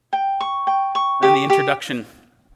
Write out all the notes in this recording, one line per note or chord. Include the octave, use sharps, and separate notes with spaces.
G5
C#6
G5
C#6
G4
G4